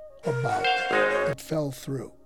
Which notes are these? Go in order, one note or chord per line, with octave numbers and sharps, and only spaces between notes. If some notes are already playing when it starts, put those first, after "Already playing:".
A#4
F#5
C5 F5
G#1 G#3 D#4 C5
C#5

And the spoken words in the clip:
about that. It fell through.